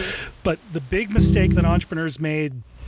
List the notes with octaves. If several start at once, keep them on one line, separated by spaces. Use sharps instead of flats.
C2 F#2 E3 G3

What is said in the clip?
but the big mistake that entrepreneurs made